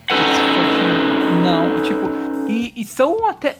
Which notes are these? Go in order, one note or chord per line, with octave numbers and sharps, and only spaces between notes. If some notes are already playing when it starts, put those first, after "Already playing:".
C#4 D#4 E4 A4 B4 F#5